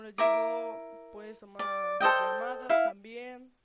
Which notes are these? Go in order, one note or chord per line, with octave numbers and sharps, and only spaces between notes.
E4 A#4 D6
D5
A4 C5 D#5 G5
E4 F5